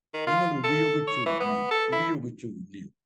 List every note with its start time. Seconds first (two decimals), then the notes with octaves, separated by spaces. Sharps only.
0.14 D#3
0.27 F4
0.64 A4
1.07 C#5
1.26 E3
1.40 B3
1.71 A4
1.93 E4